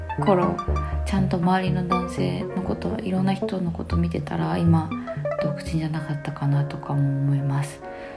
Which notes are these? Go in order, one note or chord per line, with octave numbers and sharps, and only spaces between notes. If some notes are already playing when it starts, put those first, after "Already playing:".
Already playing: E2
A5
D3
B5
G3 C#6
D6
D2
D6
D2
C#3
F#3
D2
B3 D6
C#3
F#3
E2
A3
C#3
A3
E2
E2 D6
D3
F#3
G2
B3 D6
E5
D3
D5
E5
F#3 D5
D2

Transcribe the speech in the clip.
頃ちゃんと周りの男性のこといろんな人のこと見てたら今独身じゃなかったかなとかも思います。